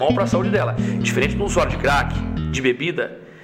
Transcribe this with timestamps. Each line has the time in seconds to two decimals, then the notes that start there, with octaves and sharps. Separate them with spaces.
0.09 A#2 B3
0.21 A#3
0.32 A#2 G#3 B3
0.43 G3 A#3
0.54 A#2
0.78 A#2 G3 A#3
1.00 A#2
1.23 B1
1.45 E1
1.68 E1
1.90 E1
2.14 E1
2.36 D#2